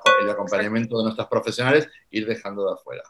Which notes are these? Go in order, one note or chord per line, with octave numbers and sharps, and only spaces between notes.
C5 C#6 F#6 B6 D#7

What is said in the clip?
el acompañamiento de nuestras profesionales ir dejando de afuera.